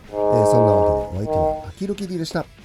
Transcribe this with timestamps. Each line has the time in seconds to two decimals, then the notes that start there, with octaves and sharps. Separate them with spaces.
0.12 G#2
1.24 D#3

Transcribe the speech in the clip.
えーそんなわけでお相手はアキロキディでした。